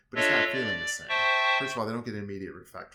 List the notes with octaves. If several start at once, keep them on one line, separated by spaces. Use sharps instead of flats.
D4 F4 A4 C#5 D#5 E5
D5
C5 E5 G5 A5 C#6